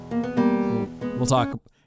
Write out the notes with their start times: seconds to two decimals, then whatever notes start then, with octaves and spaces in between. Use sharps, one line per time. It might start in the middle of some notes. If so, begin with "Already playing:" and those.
Already playing: E2 B2
0.11 A#3
0.24 B3
0.37 G3 A#3
1.01 G#3 B3
1.37 C#4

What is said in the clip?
We'll we'll talk.